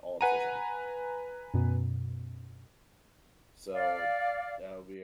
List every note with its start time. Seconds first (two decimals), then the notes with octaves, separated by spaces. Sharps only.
0.21 B4 F#5 G#5 A#5 D#7
1.54 F#2 B2
3.73 D5 F5